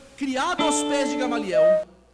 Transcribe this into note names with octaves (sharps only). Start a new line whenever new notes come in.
D4 A4
D#5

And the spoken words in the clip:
criado aos pés de Gamaliel,